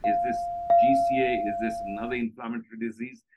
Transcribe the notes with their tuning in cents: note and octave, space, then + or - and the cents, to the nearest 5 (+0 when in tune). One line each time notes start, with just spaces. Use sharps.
F5 -5
F5 -25